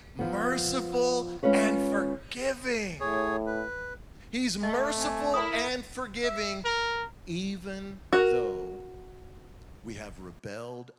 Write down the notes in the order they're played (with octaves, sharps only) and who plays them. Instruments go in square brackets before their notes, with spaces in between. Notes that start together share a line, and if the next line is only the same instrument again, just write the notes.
[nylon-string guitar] F3 B3
G#3 C#4 F4 B4 C#5
[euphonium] A2 [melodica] G#4 C#5
[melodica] B4
[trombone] A3 [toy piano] D#5
[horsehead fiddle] C4 G#5
[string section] E4 [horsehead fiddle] A#4 [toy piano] D#6
[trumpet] E5
A#4
[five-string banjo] F#4 A#4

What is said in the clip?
merciful and forgiving. He's merciful and forgiving, even though we have rebelled